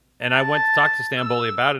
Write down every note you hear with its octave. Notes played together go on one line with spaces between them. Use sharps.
A5
E6